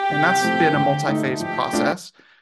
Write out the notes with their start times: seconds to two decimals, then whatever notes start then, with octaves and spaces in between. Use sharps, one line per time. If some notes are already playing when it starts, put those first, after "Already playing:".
Already playing: G4
0.10 C3
0.42 F3 A3 C4
0.75 D3
1.08 A3 D#4
1.40 F3 G4
1.73 A3 D4 F4